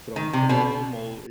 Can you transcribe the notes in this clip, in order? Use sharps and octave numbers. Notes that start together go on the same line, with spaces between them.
D#3
C3
B2 B3